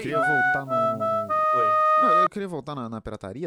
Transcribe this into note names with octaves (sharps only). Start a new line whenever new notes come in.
E5
F#5
E5
E5
D#5